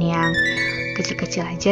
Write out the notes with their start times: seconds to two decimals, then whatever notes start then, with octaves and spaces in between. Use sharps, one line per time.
0.23 A#6
0.34 A6
0.46 B6
0.57 C#7
0.68 D7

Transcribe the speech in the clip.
yang kecil-kecil aja